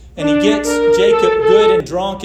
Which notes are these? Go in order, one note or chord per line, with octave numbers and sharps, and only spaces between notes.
D4
A#4
A4
A4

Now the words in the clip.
and he gets Jacob good and drunk.